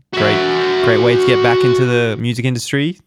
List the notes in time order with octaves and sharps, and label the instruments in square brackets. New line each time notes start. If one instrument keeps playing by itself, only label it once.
[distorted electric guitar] F#4 E5